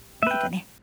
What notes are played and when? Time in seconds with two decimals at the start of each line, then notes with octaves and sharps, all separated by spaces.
0.23 E5
0.27 B4
0.31 G5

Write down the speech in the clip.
見るとね